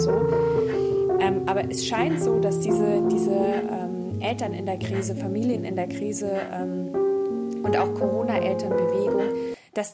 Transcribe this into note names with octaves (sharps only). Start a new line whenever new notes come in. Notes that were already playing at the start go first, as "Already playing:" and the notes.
Already playing: E2 C#3 F3 A4
A#4
C#3
A#4
C3 A4
G4
C3 G4
F#4
C3 F#4
C3
E3 F4
G4
E3
A3 F4
F4
A3 F#4
A#3 G#4
A#3
G#2
F3
A2
C#4
F3
C#4
F#3
C#4
C#4 G4
A#3
G#2 G#4
A3 C5
F3 C5
F3 B4
C4 A#4